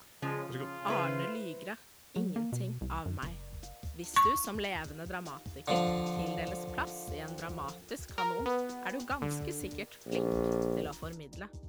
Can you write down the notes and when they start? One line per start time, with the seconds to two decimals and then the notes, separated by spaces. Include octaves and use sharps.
0.22 C#3 F3 G#3
0.53 F4
0.88 E4 B4 C5
2.16 F#3
2.36 A#3
2.52 B2
2.81 C2
3.06 F#2
3.22 F#1
4.16 C#6
5.68 D3 F3
8.18 A#4
8.46 B3
9.22 D3
10.07 A#1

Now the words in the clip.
Vær så god. Arne Lygre, ingenting av meg. Hvis du som levende dramatiker tildeles plass i en dramatisk kanon, er du ganske sikkert flink til å formidle.